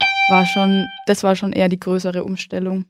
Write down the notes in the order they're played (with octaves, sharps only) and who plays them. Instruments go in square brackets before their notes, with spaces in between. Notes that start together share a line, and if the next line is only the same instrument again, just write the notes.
[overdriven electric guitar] G5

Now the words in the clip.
war schon, das war schon eher die größere Umstellung.